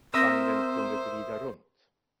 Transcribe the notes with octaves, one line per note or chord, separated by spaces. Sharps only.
C4 A#4 C5 E5 D#6 E6